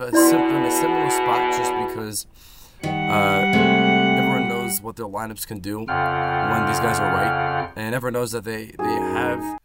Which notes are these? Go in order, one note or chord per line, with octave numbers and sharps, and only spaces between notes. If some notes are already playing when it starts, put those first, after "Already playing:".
E2 B2 E4 D5 C6
D#3 G3 F#5
C3 G#3 A3
F2 C#3 F4 F#5 G5 F6
F#2 D#4 G#4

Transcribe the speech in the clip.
a sim- in a similar spot just because uh, everyone knows what their lineups can do when these guys are right, and everyone knows that they they have